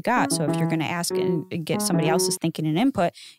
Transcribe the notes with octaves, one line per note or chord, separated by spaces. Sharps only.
C#4
E3
E3
F#3
G#3
E3
F#3